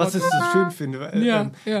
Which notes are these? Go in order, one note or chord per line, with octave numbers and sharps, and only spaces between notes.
C5
F#5
F4